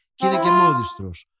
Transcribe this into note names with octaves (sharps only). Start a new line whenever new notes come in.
C4
E4
F4